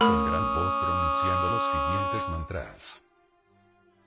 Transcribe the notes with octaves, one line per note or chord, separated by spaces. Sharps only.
A3 C#4 A#4 B5 D#6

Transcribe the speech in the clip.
con gran voz pronunciando los siguientes mantras.